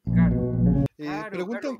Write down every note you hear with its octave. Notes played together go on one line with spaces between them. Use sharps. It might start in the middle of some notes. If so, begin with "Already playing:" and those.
A#1
B2
A#1
C#3